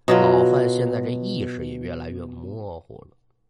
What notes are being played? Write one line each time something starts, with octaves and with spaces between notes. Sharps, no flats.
B2 F#3 F4